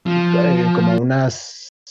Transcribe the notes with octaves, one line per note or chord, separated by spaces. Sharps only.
F3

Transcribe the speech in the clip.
eh, como unas,